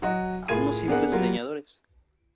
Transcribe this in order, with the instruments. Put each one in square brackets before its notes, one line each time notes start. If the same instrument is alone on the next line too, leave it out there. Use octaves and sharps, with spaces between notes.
[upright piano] F#3 F#4 D#5
A2 F4 G#4 A#4 G#6 D#7
B3 C4 D4 G#4 A#4 F#5
F#3 G3 A#3 F4 F#4 A#4